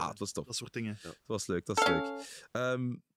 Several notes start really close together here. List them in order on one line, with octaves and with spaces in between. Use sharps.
A4 F5 C#4